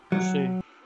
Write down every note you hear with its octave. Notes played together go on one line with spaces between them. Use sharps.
F#3